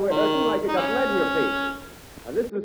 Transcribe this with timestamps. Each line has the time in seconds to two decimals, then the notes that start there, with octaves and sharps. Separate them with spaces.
0.11 D#3
0.68 D#4
0.77 E3 C#4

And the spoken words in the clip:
rehearsing like you got lead in your feet. Now this is